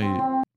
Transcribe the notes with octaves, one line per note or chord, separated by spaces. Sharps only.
C4
C4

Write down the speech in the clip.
Et,